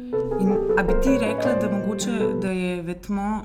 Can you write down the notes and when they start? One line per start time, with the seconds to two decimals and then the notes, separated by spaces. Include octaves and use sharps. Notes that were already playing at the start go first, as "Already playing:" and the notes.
Already playing: B3
0.13 C3 A4 B4
0.31 B3 G#4 A#4
0.46 G#4
0.50 G#3 G4 A4
0.69 F#3 A4 B4
0.88 A#3 A#4 C5
1.07 A2 B4 C#5
1.26 C#4 B4 C#5
1.38 D#5
1.44 A#2 C5 D5
1.64 A#3
1.82 G3
2.01 G3
2.20 B2 A4 B4